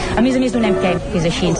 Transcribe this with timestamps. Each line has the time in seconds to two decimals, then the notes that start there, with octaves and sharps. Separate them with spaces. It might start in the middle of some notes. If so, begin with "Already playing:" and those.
Already playing: B2 F#3 D5
0.53 D5
0.61 C#3 F#3 E5
0.76 D5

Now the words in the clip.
A més a més, donem que és així.